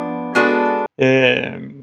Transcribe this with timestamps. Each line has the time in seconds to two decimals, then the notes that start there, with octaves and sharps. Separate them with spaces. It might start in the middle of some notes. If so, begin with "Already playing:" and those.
Already playing: F3 B3 D4
0.35 G#3 B3 D4 F#4 A4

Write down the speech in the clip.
ε,